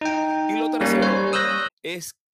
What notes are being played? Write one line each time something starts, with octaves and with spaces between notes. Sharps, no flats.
D#4 G5
G3 A#3 C#4
G3 C5 C#5
C#5 D#6 E6 F#6 G6 A#6